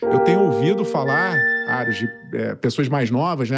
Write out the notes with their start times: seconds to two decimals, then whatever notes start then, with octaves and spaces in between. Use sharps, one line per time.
0.02 A#3 G4
1.06 A6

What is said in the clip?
Eu tenho ouvido falar, Aros, de é, pessoas mais novas, né?